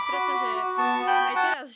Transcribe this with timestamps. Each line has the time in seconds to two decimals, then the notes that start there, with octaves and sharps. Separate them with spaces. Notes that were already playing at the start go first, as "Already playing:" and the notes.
Already playing: B5 D6
0.12 F#4
0.34 F#4
0.56 F#4
0.78 B3 A5 C#6
1.00 F#4
1.07 G5 B5
1.21 F#4
1.36 F#5 A5